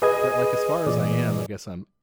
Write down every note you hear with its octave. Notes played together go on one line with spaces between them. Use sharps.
G#4 B4 D#5 D#6 G#6
A#2 E3 D5